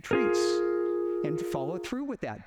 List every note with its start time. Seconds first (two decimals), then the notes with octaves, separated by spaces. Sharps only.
0.11 F4 G#4 A#4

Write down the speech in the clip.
treats and follow through with that.